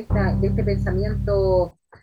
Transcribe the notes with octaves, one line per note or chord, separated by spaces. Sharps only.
A#1 G2 C3 G3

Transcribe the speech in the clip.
esta, de este pensamiento,